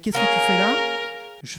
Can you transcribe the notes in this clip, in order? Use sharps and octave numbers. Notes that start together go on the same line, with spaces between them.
A#3 C#4 G#4 A#4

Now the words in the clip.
qu'est-ce que tu fais là? Je